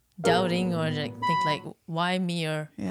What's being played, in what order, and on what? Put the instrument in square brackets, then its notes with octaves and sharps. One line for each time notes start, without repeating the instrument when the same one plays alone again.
[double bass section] A1 A#2 B3 [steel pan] G#4 A#4 F5
[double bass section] F#3 [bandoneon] B5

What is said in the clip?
doubting or like think like, "Why me?" or Yeah.